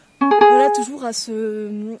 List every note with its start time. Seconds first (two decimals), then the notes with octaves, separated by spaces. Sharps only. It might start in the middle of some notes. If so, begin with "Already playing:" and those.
0.21 C#4
0.31 G#4
0.41 G#4